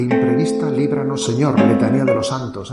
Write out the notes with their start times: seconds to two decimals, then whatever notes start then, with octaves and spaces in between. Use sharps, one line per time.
0.11 A3 C4
1.57 G#3 A3 B3 C4 C#5 F5
2.08 C#5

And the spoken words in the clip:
imprevista, líbranos, Señor. Letanía de los santos,